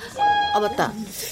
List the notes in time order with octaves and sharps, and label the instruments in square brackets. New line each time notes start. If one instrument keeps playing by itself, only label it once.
[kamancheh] G#5